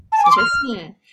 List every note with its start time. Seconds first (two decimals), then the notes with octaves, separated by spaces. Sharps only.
0.12 A5
0.19 G#5
0.25 D6
0.31 C6
0.38 F6